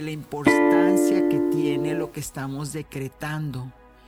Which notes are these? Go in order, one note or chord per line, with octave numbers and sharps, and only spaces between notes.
D4 F4 A4 B5